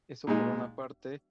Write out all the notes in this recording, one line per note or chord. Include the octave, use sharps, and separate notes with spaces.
A#2 G#3 D#4